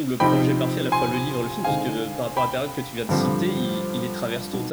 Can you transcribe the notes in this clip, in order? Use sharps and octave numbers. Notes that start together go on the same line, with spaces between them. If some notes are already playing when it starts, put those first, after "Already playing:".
C3 F3 C4 D#4 G5 B5
G#5 C6
D3 G#3 C4 D#4 F5 G#5
G5 B5
G2 D3 F3 C4
B2 B3 D#4